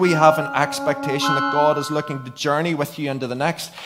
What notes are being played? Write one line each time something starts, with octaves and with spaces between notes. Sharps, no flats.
C#4 F6
C6 E6 F#6